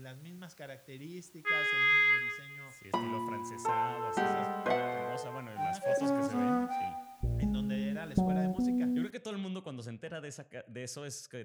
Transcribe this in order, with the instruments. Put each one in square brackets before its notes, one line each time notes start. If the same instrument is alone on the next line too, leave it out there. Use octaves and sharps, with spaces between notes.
[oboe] G#4
[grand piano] A#2 [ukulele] B5
[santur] A4 C5
[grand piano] G3 G#3 F#5 [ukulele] G4
[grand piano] B2 [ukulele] B4 E5 F#5 [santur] C5
[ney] G5
C#5
C#4
B3
G5
[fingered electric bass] A#1
G#3
F#3
B3